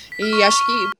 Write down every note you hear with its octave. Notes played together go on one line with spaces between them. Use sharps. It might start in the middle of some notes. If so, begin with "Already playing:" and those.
B6
F6
C#6
C#6